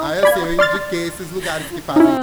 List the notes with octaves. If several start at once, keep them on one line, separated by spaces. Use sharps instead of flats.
D5 B5 G#6
D5 C6 F6 A6
D#4 E4